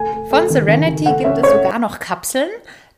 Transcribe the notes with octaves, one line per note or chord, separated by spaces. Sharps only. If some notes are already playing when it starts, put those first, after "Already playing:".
Already playing: A3 G#5
A3
A3
D#3
D#3
D#3
A3 F#5
C#4 E5
A3 C#5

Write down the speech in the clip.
Von Serenity gibt es sogar noch Kapseln